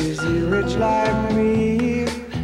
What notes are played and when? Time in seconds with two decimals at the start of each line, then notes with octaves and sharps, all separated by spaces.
0.18 B3 F6
0.40 F3
0.52 F6
0.63 B3
0.85 C4
1.07 A3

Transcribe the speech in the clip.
Is he rich like me?